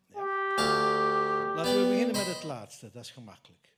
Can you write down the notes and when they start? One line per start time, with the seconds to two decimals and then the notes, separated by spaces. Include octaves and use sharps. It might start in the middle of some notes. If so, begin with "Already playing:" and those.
0.17 G4
0.58 D2 F5 A5
1.64 B3 D5 G5
2.14 C5 D#5 B5